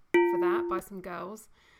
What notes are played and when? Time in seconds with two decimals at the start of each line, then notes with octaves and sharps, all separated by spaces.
0.14 F4